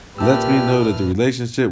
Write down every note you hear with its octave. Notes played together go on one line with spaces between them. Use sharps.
A#2 G4 B4 E5 A5 E6 F6